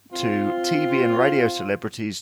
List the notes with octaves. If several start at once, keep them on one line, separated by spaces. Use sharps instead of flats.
C4 F4